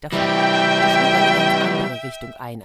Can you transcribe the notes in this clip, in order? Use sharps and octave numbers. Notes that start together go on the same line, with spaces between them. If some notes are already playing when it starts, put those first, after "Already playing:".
E3 G3 E5 G5